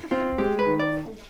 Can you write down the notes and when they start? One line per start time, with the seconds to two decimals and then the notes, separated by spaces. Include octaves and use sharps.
0.11 C4 F4
0.38 G#3 G4
0.59 B4
0.65 D#3
0.79 D5